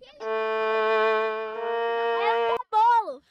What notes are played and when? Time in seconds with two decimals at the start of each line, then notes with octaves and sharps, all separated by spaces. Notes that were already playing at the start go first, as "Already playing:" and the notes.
0.23 A3
1.58 A#3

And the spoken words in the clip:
Que livro? Dá um Ela quer bolo.